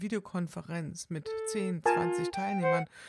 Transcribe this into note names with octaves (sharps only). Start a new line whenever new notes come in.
A4
F4 A#4 G#5 A5
G5
C5 F#5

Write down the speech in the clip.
Videokonferenz mit 10, 20 Teilnehmern